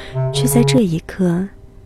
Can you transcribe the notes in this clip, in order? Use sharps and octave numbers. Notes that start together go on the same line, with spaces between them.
C3
C#3
C#3